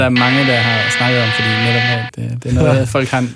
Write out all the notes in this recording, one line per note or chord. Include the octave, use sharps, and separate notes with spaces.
A#3 B3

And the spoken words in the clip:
der mange, der har snakket om, fordi netop at det, det er noget, folk har